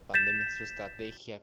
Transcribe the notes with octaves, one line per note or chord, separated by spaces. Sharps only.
G6 A6 B6 E7